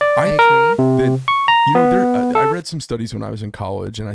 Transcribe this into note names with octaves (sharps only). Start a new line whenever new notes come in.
D5
A#4
C3
C#6
A#5
B3
A4